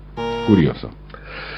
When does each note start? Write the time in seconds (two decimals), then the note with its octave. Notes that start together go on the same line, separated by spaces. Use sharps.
0.17 A#2 A#4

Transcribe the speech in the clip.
Curioso.